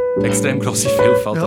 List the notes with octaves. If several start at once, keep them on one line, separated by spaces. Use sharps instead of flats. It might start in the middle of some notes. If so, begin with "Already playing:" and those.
Already playing: B4
A2 G3 D4
C#5
B4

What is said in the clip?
extrem große Vielfalt ja.